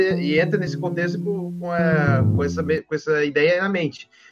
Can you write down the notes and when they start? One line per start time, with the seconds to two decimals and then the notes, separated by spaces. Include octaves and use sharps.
0.11 F3
0.38 D#3
0.66 C#3
0.86 F3
1.04 F3
1.79 F3
1.92 D#3
2.07 A#2
2.21 G#2
2.35 F2